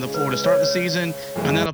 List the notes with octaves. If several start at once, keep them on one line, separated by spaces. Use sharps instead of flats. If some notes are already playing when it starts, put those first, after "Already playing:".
Already playing: C#3 G#3 C#4 E4 G#4
B4
C#5
F#2 E3 G#3 C#4 E4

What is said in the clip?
the floor to start the season, and that'll